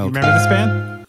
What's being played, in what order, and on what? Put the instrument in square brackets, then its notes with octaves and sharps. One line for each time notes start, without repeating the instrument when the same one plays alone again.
[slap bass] G#2 [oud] F4 F5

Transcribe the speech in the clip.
You remember this band?